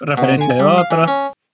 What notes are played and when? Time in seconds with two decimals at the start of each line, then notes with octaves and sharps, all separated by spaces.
0.17 B2
0.41 G#5
0.60 G3
0.78 F5
0.91 E3
1.08 C#4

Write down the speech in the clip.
Referencia de otros.